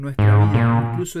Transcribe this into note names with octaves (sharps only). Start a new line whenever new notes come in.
G#2
A#2